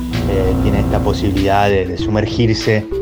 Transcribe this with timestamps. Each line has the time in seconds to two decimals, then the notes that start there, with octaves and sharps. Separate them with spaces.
0.12 A#1 E2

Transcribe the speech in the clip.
eh, tienen esta posibilidad de sumergirse